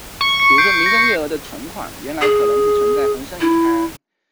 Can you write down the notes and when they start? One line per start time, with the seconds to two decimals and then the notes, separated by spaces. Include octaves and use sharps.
0.21 C#6
0.40 C#7
0.58 G6 C7 D7
0.86 A#6
2.21 G#4
3.40 E4